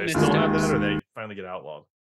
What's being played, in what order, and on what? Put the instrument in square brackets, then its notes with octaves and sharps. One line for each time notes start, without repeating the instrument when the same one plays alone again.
[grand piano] D#2 D#3 G#3